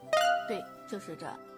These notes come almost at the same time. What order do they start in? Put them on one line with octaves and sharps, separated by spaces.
D#5 F5 F#6 F6